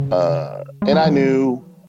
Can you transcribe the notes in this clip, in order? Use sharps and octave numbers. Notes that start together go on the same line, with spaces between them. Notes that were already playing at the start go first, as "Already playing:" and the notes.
Already playing: C#3
G#3
F#3
E3